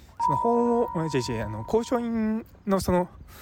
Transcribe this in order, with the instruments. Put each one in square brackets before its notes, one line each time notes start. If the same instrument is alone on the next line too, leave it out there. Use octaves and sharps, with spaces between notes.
[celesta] A#5 B5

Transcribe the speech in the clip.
その法違う違うあの交渉員のその